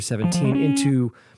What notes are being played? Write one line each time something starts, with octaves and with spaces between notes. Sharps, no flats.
F3
F3
G#3
C#4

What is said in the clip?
17, into